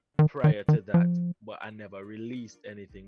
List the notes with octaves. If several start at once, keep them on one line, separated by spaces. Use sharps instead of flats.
D#3
D#3
D#3
F3